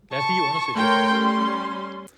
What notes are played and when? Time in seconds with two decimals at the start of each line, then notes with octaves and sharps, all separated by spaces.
0.13 A5 C#6
0.76 A3 A#4 C#5 G5 C6
1.14 G3 C#4